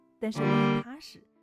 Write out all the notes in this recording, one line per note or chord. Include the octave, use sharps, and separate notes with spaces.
D3 G3 A#3